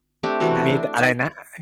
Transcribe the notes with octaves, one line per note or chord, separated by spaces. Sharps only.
A3 C4 D4 G4
C3 E3 F#4
D4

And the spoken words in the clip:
ใช่ไหมมีแต่อะไรนะ